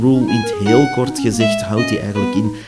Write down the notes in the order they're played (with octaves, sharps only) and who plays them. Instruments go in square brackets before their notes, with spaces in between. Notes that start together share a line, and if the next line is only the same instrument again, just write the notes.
[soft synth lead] C#4
D#4
[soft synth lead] E4 [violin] G#5
[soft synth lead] A#4
G#4
[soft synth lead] D#4 [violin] F#5
[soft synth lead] C#4
D#4
C#4
A#3
[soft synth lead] G#3 [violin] E5
[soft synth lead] C#4 [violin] D#5
[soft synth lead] A#3 [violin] B4
[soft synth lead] B3
C#4
D#4